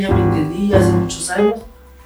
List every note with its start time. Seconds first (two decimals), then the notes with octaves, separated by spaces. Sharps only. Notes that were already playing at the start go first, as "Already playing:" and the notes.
0.08 G#1 G#2 F3 G4
0.73 G#1 G#2 F3
1.38 G#4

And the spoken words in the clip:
ya me entendí hace muchos años,